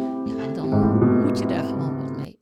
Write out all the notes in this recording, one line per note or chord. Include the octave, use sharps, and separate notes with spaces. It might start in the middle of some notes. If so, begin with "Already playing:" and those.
Already playing: A2 C4 E4 G4
A3
C4 E4 G4
G#2
A2
A#2
B2 A3
C4 E4 G4
C#3